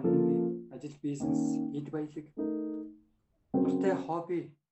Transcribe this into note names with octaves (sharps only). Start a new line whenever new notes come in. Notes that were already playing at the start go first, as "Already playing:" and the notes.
C#3 F3 A#3 F4 A4
D#3 A#3 C#4
A3 D#4 A#4
C#3 F#3 C4 F#4 A#4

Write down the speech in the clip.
мөнгө, ажил, бизнес, эд баялаг, дуртай хобби,